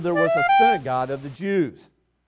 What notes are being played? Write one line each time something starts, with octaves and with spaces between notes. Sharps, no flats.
D5
E5
F5
G5